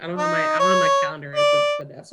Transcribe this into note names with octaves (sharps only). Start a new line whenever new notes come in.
D#4
C#5
D5